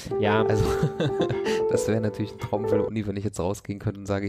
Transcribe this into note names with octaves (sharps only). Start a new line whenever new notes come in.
G4
A4
G4
A4
G4
G4
F4
G4
A4
A4
B4
G4
A4
B4